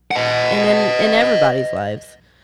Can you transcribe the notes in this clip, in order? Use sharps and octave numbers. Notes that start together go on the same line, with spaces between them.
D#5 F#5